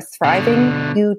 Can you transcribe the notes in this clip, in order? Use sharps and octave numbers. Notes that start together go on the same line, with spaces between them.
B2 D3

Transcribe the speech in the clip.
thriving, you